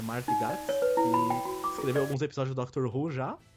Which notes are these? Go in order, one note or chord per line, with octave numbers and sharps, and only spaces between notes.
D#4
D5
C#5
B4
E4
B5
G5
F#4
D6
G#4
D5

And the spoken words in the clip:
Mark Gatiss, que escreveu alguns episódios do Doctor Who já,